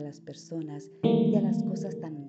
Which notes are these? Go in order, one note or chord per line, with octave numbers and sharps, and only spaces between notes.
D#3 E3 G3 A3 A#3